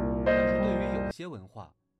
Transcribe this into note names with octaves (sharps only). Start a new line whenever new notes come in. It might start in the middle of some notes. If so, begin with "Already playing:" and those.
Already playing: C2 A#2
A#2 C5 D#5
G3